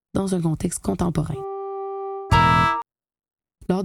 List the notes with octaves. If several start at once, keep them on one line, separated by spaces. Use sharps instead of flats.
G4
E1 A2 E4 A#4 A#5 D6